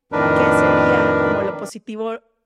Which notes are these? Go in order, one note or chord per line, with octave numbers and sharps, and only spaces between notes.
F2 A2 D#3 D4 A#4 B4